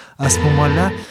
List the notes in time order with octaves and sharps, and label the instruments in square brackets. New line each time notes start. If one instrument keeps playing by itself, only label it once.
[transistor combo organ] F2 G#2 B3 A4 A#4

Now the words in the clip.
à ce moment-là,